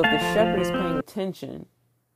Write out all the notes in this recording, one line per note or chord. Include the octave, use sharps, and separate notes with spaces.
A3 F5 A5
F3
F3
F3
C4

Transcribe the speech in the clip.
if the shepherd is paying attention,